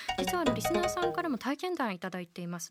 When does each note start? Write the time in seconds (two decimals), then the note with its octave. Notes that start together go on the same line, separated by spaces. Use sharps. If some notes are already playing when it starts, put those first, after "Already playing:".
0.09 F#5 A#5
0.19 F#3
0.27 F#5 A#5
0.46 A#1 B4 D#5
0.65 D#5 F#5
0.75 G#3
0.83 D#5 F#5
1.03 D#3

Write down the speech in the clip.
実はあのリスナーさんからも体験談いただいています。